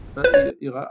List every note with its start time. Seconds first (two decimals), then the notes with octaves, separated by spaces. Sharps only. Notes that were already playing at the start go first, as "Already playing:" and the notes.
0.24 B4
0.34 C#5